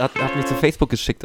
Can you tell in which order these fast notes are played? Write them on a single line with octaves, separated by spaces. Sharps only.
A4 C5 F4 C#4 C#5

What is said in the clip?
hat, hat mich zu Facebook geschickt